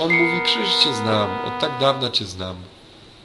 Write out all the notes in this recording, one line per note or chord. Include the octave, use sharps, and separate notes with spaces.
B3 A#4 C7 C#7